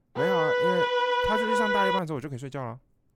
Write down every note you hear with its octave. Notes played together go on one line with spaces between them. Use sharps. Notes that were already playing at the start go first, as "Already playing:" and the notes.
B4
B4